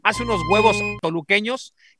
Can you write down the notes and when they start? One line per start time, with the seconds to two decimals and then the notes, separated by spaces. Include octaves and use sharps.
0.12 A#1 C6
0.50 G#3 D#7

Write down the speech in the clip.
Hace unos huevos toluqueños